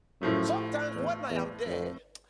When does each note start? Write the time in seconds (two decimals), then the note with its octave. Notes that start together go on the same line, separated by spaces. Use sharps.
0.21 F#2 A2 F3 A3
0.94 E2
1.30 E2
1.66 F2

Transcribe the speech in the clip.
Sometimes when I am there,